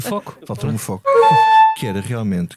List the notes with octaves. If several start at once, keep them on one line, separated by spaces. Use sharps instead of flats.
C#5
A#4
A5